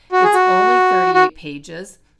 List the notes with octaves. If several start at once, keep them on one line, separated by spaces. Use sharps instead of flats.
F#4
G#4
F#4
F#4